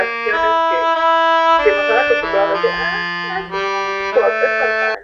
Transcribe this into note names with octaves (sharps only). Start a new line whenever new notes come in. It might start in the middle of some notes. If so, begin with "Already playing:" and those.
Already playing: A#3
E4
E4
D4
E3
F3
G3
A3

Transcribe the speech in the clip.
acciones que, que nos han acostumbrado a que, ah, así no importa, es normal,